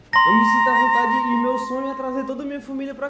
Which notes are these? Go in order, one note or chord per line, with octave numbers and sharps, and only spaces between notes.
A#5 C6 A#6